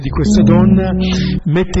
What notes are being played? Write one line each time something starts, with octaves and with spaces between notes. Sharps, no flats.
C#2
G#3
B2
C#2
F#3
F#3
A3
D3